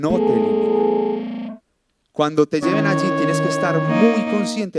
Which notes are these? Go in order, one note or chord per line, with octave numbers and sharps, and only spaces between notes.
E2 A3 B3 G#4 A4
D#3 C#4 E4 C#5 C#6
A#3 D#4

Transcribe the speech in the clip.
no te elimina. Cuando te lleven allí tienes que estar muy consciente